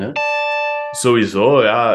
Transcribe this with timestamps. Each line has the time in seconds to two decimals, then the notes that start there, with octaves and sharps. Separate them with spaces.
0.16 D5 A5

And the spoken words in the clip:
Hè? Sowieso, ja.